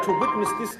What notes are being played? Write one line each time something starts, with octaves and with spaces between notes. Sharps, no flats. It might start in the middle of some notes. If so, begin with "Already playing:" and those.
Already playing: C6
A#5
D6
C6
D6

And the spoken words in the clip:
to witness this